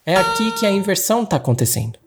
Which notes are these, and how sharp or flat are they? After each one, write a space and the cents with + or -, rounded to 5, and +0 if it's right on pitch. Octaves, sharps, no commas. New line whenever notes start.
A#4 -30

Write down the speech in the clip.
É aqui que a inversão está acontecendo.